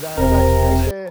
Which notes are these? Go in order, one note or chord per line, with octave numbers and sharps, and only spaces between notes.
E1 C3 C4 A#4